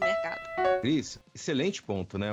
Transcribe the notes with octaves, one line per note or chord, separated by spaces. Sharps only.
E5
F#4
C#5